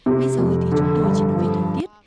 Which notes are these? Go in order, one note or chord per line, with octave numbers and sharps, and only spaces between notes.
C3
F2
D3
G2
F3